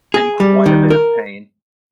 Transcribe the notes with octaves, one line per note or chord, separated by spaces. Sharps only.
G#4
G3
D#3
A#4